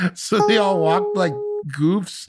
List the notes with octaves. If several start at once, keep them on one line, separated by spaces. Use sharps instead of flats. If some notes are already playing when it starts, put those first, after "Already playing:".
G#4